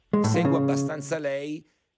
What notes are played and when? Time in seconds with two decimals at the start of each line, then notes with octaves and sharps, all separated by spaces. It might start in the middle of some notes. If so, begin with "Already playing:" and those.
0.13 G#3
0.24 A2
0.34 F3
0.45 C#3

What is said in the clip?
seguo abbastanza lei,